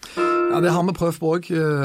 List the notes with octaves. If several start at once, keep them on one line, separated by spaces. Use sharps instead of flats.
D#4 F4 A#4 A#5 E6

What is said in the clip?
Ja, Det har vi prøvd på òg,